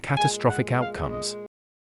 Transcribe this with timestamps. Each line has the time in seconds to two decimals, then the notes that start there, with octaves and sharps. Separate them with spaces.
0.16 A#2 G#3 G#5
0.49 F#5
0.80 F5
1.11 D#5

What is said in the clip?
catastrophic outcomes.